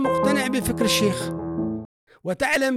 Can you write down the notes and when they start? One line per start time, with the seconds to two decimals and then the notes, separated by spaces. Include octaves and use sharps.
0.04 E2 C5
0.23 G#3
0.43 G#3
0.61 E2
0.80 E2 C5
1.00 B2
1.20 E2
1.39 E2
1.58 A2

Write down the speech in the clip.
مقتنع بفكر الشيخ وتعلم